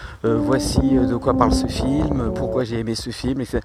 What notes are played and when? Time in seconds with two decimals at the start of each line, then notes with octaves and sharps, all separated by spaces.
0.24 A2 G3 D4
0.74 A2 G3 C4
1.23 G2 D3 F#3 C4
1.73 G2 F#3 A3
2.23 A2 F#3